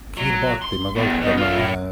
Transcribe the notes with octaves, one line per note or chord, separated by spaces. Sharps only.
F#3
C6
E2 A2
B2 D#4
A3 F4
A2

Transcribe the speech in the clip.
kiirpaati me kasutame